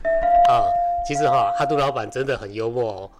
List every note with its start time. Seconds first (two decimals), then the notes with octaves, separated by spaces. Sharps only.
0.05 E5
0.23 F5
1.15 F5